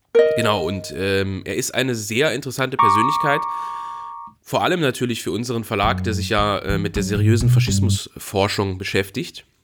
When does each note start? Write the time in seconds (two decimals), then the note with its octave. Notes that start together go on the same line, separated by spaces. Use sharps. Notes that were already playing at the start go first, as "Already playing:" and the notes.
0.15 A#4 D#5
2.79 A#5 C#6 D6
5.83 F#2
6.38 D#3
6.69 E3
6.95 F#3
7.15 G#2
7.40 B2
7.67 G2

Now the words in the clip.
genau, und ähm, er ist eine sehr interessante Persönlichkeit. Vor allem natürlich für unseren Verlag, der sich ja äh, mit der seriösen Faschismusforschung beschäftigt.